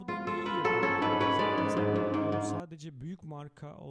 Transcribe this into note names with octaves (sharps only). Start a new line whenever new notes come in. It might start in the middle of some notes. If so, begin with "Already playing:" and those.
Already playing: B3
F4
F4 A4
F4 B4
F#3 A4
C#4 A4
G#2 B4
C#4 B4
G#3 D5
G#2
G#2
G#2
G#2
G#2